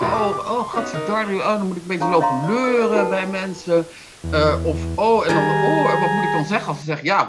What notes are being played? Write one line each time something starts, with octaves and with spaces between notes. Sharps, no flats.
E2 G#2 B2 D#3
G4 G#4 C#6 D6
D6
C6
B3 C#4 D#4 F#4
D#4 A#4
D4 A4 C#5 F5 A#5 C#6
C#5 D#5 F5 A#5 C6
D5 C6
A#4 E6
A#4 D5 D#5
D#4 F#4 A4 B4 G5 A5
E2
D#3 G3 G#4 G#5 A#5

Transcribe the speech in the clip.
Oh, oh, gatsie Dario, oh, dan moet ik een beetje lopen leuren bij mensen. Eh, of, oh, en dan, oh, wat moet ik dan zeggen als ze zeggen, ja,